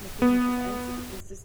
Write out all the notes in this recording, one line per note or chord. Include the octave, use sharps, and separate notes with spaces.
B3